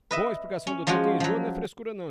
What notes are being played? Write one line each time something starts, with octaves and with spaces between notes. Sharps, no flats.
B4 D#5 E5
C#4
F3 G#3 C#4 F4 F#4
F3 F#3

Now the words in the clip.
Boa explicação, doutor. Quem enjoa não é frescura, não.